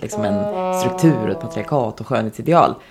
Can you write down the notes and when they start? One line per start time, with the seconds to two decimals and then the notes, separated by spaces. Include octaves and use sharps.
0.12 G#3
0.52 F#3
0.91 F#3
1.30 E3